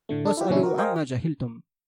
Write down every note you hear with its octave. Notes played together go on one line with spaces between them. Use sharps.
A2 D3 A3
D4 A4
E4 F4 G4
A#2 C#3 E3 C#4 D4 E4
F#4 A#4
A#4 C5 D#5 F5 G5 G#5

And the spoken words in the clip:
واسألوا عما جهلتم